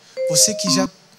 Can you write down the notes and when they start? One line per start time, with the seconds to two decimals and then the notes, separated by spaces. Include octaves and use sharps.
0.17 C5
0.39 D#5
0.67 C4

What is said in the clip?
você que já